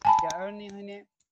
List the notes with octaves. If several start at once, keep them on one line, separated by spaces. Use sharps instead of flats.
G#5 A5 B5